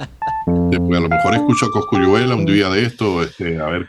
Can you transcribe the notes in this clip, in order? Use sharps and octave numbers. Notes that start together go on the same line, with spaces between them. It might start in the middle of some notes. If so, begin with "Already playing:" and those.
A5
F2
F5
D4
D6
G4
E3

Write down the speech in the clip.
este, pues a lo mejor escucho a Coscuyuela un día de esto, este, a ver